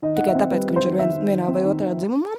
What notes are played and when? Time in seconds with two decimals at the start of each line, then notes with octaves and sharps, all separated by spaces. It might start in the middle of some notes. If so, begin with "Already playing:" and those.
0.02 D#3 D#5
0.16 D#3 F#5
0.27 E5
0.35 C4
0.51 G3 B4
0.68 C4
0.76 C5
0.84 D#3
0.99 D#3 E5
1.15 D#3
1.32 D#3
1.48 C4
1.65 D#3
1.80 D#3